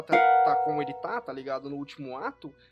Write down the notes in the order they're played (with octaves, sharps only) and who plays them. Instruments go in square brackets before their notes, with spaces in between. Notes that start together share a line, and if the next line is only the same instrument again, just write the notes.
[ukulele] A#4 B4 F5 F#5